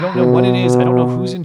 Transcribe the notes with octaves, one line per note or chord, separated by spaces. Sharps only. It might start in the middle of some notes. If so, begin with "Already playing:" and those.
B2